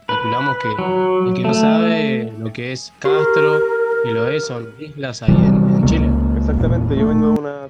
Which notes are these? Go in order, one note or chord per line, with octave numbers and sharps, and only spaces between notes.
B4
F#3
A3
G4 A#4
C3 E3 F#3 G3
C#2 C#3 G#3 A#3
E1 A#2
A3